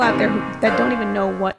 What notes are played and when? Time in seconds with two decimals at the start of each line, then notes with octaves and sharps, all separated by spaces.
0.01 D#2 G#2 C3 E3
0.66 F#2 D4 C5 F5 F#6